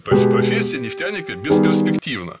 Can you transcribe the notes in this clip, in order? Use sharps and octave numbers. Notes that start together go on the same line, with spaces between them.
B2 G#3 B3 G4
D#3 G3 B3 G#4